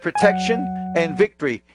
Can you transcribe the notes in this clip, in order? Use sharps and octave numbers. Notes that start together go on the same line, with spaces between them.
G#5
F#3 F#5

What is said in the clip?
protection and victory,